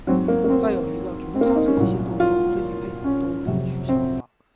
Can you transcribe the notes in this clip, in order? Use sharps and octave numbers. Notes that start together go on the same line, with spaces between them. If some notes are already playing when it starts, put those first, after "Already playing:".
G#2 F#3 C4
A#3
A#3
C4
C4
A#3
C4
D#4
C#4
C2 A#2 F#3
F4
C#4
F2 C3 F#3
C4